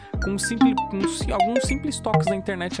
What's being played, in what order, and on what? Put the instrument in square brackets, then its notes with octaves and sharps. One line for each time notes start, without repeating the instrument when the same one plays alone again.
[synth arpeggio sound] F6
G6
C4
A5
E4
F5
C5
C#7
D#3
E5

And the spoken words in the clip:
com, simples, com alguns simples toques na internet